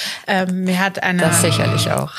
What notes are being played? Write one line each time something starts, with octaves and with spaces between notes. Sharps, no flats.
A2 E3 D4 E5 D#6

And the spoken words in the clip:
ähm, mir hat eine, das sicherlich auch.